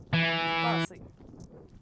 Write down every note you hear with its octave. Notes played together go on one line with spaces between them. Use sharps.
E3